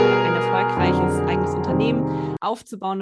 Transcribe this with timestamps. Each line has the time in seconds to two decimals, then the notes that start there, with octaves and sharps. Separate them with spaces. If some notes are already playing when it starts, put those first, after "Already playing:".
Already playing: B2 G3 B3 G#4 A#4
0.77 F2 D3 F#3
1.68 C3 D#3 G3 C4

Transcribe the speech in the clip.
äh, ein erfolgreiches eigenes Unternehmen aufzubauen